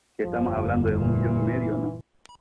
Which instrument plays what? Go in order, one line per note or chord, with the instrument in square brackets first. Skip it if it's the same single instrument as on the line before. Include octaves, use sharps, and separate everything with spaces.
[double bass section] G1 F2 [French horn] F3
[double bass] A#2 [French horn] E3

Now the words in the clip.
que estamos hablando de un millón y medio, ¿no?